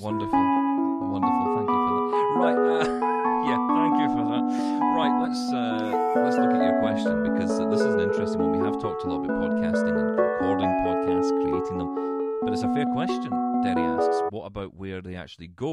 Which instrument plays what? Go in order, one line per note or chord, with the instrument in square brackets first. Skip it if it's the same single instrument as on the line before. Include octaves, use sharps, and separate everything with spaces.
[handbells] E4
C#4 G#5 B5
C#4
E4
C#4
B3 A5 C#6
G#4
B3 B5 D6
G#4
G#4 G#5 B5
B3
B4 D5
G#4
B3
A4 G#5 B5
B3 A5 C#6
B3 B5 D6
D4 A5 C#6
B3
D4
B3
D4
B3 G#5 B5
B3
B3
B3
E4
A4 F#5 A5
B3 B4 D5
B3 A4 C#5
C#4 C#5 E5
A3
A3 B4 D5
C#4
A3 A4 C#5
G#4
B4
G#4
A4
A3
C#4 A4
F#4
F#4 A4
C#4
A3 B4
A3
A3 B4 D5
A4
F#4 B4 D5
C#4
C#4 E5 G#5
A4
C#4 A4
A4
F#4
C#4
A4
A4
B3
B3
B3
F#4
B3
B3
E4 B4
G#4 D5 F#5